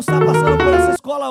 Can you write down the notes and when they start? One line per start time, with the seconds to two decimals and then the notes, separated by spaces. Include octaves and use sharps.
0.08 D#3 F#4
0.21 A4
0.27 D#3
0.34 A#4
0.47 D#2 A4
0.60 F#4
0.66 D#2
0.73 F4